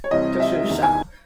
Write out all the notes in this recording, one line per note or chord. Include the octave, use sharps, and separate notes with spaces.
C#5
C2 C3 E3 D#5
E5
E2 D#3
G#5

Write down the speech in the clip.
就是杀